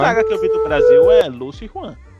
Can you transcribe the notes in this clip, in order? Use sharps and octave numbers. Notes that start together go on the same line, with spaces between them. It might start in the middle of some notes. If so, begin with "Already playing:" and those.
A4
A4
B4